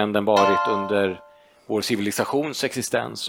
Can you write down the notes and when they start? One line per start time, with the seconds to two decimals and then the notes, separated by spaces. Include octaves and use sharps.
0.36 D5 F5 A5 C6 F6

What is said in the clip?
än den varit under vår civilisations existens